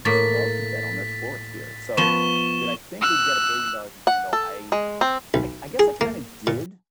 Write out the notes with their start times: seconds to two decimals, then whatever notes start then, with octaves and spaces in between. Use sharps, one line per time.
0.05 A2 A#3 A6 B6
1.97 F3 B3 C#6 E7 G7
3.01 E6 F#6
4.07 F#5
4.33 A4
4.72 G#3
5.01 C4
5.34 B1
5.79 G#4
6.01 A#3
6.47 A#2